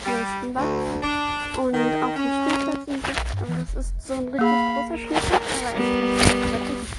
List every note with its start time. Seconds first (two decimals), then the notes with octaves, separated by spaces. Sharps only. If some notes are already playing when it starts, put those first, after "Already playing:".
0.05 G3
0.58 D2
1.03 D4
1.74 D#3
2.16 C#4
3.18 A#1
3.33 G2
3.49 E3
3.68 F1
4.39 A#3 G#4 F5 B5
4.91 A#4
5.73 G3 B3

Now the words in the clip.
schon im Schwimmbad und auf dem Spielplatz und das, also das ist so ein richtig großer Spielplatz, aber er ist halt so wettig, ich